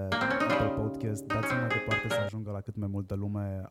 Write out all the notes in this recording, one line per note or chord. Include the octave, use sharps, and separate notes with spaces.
A#3
C4
C#4
D#4
C#3 G3 F4
D#4
C#4
C4
G#4
G#4
A#2 A#4